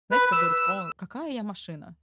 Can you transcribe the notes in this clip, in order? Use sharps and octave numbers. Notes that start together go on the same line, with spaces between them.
B4
E6